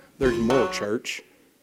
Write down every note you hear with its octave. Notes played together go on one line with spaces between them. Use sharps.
G#1 F4
F#3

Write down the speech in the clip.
There's more, church.